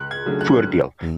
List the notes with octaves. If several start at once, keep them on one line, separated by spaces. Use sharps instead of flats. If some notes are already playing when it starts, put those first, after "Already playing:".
Already playing: C#2 F#6
G#6
C#3 F#3 A3 D4
F#6